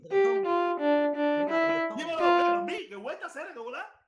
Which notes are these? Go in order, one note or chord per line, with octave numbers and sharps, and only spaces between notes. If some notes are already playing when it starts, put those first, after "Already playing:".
G4
F4
D4
D4
E4
F4